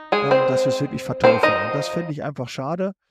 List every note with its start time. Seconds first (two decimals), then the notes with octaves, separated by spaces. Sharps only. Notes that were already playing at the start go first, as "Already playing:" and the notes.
Already playing: D#4
0.12 G#3 G#4
0.31 C4 C5
1.24 F3 C4 C5
1.43 D#4 D#5